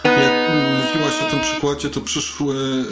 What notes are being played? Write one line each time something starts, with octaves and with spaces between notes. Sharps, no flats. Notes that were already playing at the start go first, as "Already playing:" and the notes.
B3 D#4